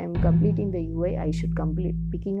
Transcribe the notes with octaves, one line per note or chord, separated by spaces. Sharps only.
A1 E3